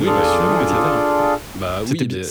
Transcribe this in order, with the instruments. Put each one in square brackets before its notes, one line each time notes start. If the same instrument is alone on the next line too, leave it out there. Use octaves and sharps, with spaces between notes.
[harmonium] D4 F4 G#4 A4 D5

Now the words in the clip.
oui, bah, évidemment, etc. Bah, oui,